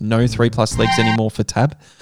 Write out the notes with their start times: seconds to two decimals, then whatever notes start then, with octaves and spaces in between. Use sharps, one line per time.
0.22 A2
0.71 A#2 F3 G5 A#5 C6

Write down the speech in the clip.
No three plus legs anymore for Tab.